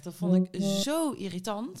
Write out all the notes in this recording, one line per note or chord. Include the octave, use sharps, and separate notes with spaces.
F3
F#3
G3